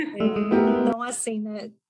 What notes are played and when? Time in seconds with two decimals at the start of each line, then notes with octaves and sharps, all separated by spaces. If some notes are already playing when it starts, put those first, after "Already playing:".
0.20 G#3 A3
0.36 G#3
0.51 A3 B3 E4 G4 A#4
0.67 B3